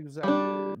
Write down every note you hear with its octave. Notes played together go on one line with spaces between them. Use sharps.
G3 D4